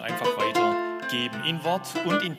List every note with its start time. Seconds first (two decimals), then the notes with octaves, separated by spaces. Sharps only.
0.09 F3 A3 F4
0.24 B3 B4
0.39 A3 C4 C5
0.55 F4 F5
0.72 A3
1.02 C4
1.33 C3
1.65 C3
1.95 C3 E4 E5
2.10 D4 D5